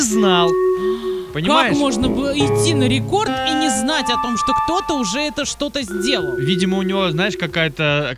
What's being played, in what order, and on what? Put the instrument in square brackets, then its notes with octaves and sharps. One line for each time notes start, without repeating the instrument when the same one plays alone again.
[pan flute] F#4
[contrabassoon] C#2
C#2
[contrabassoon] A1 [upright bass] F#3 B3
[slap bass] A2 C#3 [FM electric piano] G#4
[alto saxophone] C4
[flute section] A5 D6
[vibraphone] F4 F#4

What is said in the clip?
знал. Понимаешь? Как можно идти на рекорд и не знать о том, что кто-то уже это что-то сделал? Видимо, у него, знаешь, какая-то